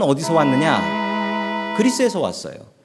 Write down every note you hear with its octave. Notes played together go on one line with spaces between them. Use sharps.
G#3 E4 B4 A#5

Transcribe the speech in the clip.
어디서 왔느냐? 그리스에서 왔어요.